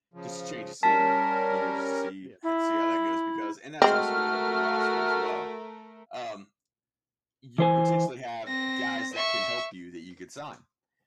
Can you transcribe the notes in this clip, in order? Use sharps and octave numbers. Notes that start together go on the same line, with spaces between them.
C#3 F3
G3 C#4 A#4 A5 B6
E4
G#3 A3 C4 F#4 A#4 F6
E3 C5 G#5
C4 A#6
E5 C#6